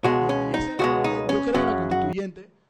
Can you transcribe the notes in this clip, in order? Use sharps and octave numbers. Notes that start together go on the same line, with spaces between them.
C#2 B2 G#3 F#4
C#4
D#4
C#2 B2 G#3 F#4
D#4
C#4
F#2 C#3 F#3 C#4
F#4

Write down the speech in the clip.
y, y esa es la realidad, yo creo en la constituyente,